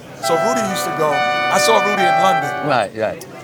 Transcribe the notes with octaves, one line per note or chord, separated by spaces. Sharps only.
B3 F#4 E5 G5
D5 F#5
D5 F#5
D5 F#5
C#4 G4 E5 G5
D5 F#5